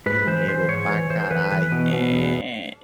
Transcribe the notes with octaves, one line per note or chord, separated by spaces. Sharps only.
G#2 B4
E3 C5
E3 C5
G#2 C#5
E3 C#5
E3 C5
C5
E3 B4
E3 B4
B2
B2
E2